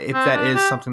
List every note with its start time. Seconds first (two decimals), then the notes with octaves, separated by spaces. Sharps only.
0.14 C4
0.34 D4
0.55 G4